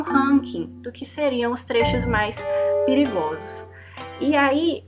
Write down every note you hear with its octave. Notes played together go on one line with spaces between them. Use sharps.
B3 F4
A#1 F#2 D5 A5 C7
D4 G#4
F3 A3 G4 G5
E3 C4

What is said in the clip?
ranking do que seriam os trechos mais perigosos. E aí,